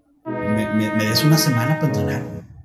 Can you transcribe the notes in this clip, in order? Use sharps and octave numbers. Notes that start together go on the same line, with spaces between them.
B2 G#3 B3 D#4
F#2 E3 A3
C#3 G#3 B3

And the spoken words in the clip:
me, me- me des una semana para entrenar, güey.